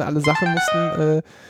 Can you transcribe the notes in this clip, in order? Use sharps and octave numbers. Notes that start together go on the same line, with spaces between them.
C6
A5
G5
F#5
D#5